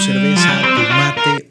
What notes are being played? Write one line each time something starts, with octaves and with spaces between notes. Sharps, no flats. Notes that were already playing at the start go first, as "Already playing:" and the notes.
Already playing: G3
F3
G3
C4
D4
F4
A#4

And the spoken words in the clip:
cerveza, tu mate